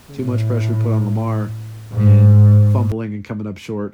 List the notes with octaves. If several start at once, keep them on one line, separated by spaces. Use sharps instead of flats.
A2
G#2